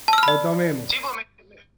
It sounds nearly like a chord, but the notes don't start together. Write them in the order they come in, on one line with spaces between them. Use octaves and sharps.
A5 E6 F6 B5 D5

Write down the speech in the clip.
retomemos. Sí, pues me, me-